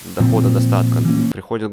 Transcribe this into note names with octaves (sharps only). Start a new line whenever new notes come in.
A#2 F3 C4
E3 A#3 C#4